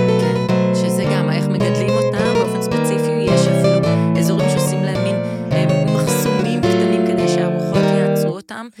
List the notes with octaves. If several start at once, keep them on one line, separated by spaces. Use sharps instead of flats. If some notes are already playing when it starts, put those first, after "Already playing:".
Already playing: B2 F#3 A3 B4
A4
A#4
B4
B2 F#3 A3 C5
D3 G3 A#3
B2 G#3 C#5
C5
B2 F#3 A3 C5
B4
A#4
B4
D#3 G3 A#3
C3 E3 G3 C5
C#5
D5
A2 E3 A3 D5
C#5
D5
D3 F#3 A#3 C#5
C5
C#5
A#2 F3 A3 D5
C3 D#3 G#3 C#5
C#5
C5
D3 F#3 A#3 B4
B4
F#4
F4
A2 F#3 A3 F4
D3 F3 A3
D#3 G3 A#3 B4
A#4